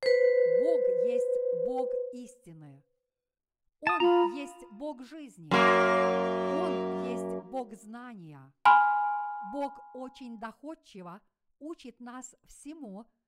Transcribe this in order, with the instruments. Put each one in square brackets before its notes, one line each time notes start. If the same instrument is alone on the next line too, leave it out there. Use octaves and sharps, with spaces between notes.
[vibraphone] B4 C5
[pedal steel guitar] A5 D#6
[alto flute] F4 [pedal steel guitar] A#5 B5
[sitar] F#2 A#3
[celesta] G#5 B5 C6 F6